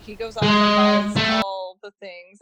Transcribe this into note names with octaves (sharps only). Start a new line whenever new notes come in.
G#3
A3